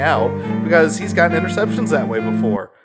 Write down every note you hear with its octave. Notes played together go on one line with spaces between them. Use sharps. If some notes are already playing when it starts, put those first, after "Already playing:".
Already playing: G2 D3 G3
A#4
A2 G3 A4
G4
G2 F3 A3 G4
F4
A2 E3 G3
G4
A2 F3 A3 F4